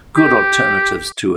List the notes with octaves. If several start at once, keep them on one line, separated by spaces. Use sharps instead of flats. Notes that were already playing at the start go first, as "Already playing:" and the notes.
G4